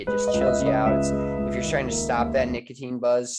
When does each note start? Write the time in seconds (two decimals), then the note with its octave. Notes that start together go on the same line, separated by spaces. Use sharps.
0.07 G#3 B4
0.28 D#5
0.34 C#2
0.41 E5
0.46 D#5
0.60 C#3
0.66 D#5
0.86 C#2 E5
1.12 G#3
1.38 C#2
1.64 D#3
1.90 A#3
2.18 D#2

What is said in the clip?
It just chills you out. It's if you're trying to stop that nicotine buzz.